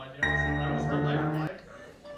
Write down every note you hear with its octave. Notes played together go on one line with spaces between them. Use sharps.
D2 A#6
D3
D#2
D3
D#3